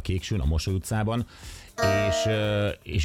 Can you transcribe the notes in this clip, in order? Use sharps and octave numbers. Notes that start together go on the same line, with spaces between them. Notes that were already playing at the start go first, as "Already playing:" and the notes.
A#3 D#4 E5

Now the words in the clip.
Kéksün, a Mosoly utcában, és, és